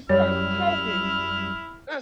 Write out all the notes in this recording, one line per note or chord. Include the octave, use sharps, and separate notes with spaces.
F#2 G3 E4 C#5 F6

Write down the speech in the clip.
starts talking. I